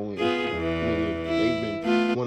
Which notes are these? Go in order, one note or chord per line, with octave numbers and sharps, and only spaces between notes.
B3 F4 G#4
E2 E3
E4
A3 B3 F4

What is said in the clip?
when. Nigga, they've been one